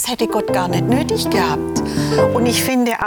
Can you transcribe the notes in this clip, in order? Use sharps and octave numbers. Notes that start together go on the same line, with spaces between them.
E4
G4
A4
C2 C5
C3 E3
E2
E3
E4
E2 G4
E3
D2
D3
A4
G2 C5
E3